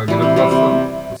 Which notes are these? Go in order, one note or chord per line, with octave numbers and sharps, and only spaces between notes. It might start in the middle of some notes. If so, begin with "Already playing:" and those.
E3 G3
C3
E3 G3 C4
C3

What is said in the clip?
a, graduação, os